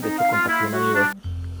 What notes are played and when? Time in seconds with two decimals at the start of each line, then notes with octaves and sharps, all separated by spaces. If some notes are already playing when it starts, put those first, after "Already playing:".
0.03 D#4
0.19 F5
0.32 F4
0.48 E4
0.73 F#4
0.95 D4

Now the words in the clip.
De hecho, contacté a un amigo